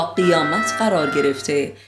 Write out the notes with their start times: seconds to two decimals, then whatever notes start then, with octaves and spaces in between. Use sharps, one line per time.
0.18 G3 C4 D#4 F#4 E5
0.56 A#3 D4 G4
0.94 G#3 B3 D#4 F#4 F5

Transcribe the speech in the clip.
قیامت قرار گرفته